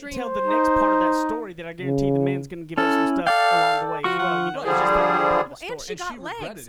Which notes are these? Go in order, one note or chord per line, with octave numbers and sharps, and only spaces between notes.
C5
D#4
C#3
C#4 E4 A4
A4 D5 F5 G5
F3 F4 F#4 C#6
F#5
D3 F3 G3 G#4